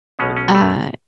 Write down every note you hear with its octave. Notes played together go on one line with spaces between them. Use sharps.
B1 B2 G#3 C#4
C#4
A3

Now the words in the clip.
Euh,